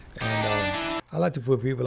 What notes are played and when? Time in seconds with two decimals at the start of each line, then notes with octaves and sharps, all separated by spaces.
0.22 D#4 G4
0.43 D4
0.74 E3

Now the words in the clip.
And uh, I like to put people.